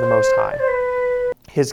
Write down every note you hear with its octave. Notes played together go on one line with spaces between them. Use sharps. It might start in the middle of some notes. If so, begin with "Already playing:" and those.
Already playing: C5
D5
C5
B4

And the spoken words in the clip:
the Most High. His